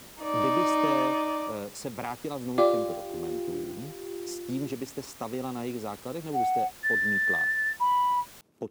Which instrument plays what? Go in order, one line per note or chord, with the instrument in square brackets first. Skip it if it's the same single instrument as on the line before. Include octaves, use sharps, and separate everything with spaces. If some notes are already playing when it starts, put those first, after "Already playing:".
[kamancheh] D#4 D5
[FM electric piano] F4 G4 [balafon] D5 D6
[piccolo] F#5
A6
B5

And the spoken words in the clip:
vy byste eh, se vrátila znovu k těmto dokumentům s tím, že byste stavila na jejich základech, nebo byste odmítla pod